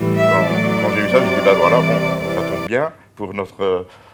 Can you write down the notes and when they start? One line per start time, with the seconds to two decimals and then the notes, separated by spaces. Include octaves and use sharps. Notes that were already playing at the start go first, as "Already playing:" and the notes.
Already playing: A2 E3 G3
0.16 E5
0.45 A2 F#3 D5
1.04 C3 F#3
1.61 C3 E3 G3
2.20 C3 E3 G3 D5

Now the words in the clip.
quand, j'ai vu ça, j'ai dit, ben voilà, bon, ça tombe bien pour notre euh,